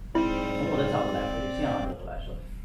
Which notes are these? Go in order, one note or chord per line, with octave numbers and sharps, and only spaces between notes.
G#2 C4 E4 D5 B5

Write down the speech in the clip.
从我的角度来说，有信仰的角度来说，